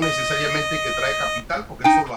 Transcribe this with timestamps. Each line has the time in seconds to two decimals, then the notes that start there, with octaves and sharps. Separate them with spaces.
0.02 D#5
1.84 D#4 G5